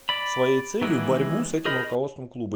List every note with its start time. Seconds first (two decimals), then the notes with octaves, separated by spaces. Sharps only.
0.09 D5 B5
0.81 D#3 E3 G3 G#3 B3
1.65 G#4 A#4 C5 D#5 B5